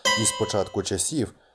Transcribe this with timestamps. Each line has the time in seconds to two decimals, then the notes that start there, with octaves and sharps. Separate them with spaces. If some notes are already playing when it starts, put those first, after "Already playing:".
0.05 C5 B5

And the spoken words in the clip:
із початку часів,